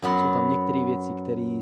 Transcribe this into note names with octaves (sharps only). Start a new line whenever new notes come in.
F#2 F#3 B3 C6